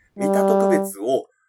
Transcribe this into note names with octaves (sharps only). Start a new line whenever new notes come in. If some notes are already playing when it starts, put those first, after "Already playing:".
G3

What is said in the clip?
三田特別を